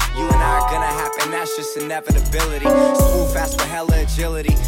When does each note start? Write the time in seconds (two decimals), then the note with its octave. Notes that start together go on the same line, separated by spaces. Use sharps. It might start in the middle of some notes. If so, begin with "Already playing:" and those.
0.15 G4 C5 A#5
0.41 F#5 A5 B5 D#6
0.76 A4
2.65 C4 D4 C#5